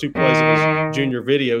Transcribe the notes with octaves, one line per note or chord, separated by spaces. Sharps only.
D#3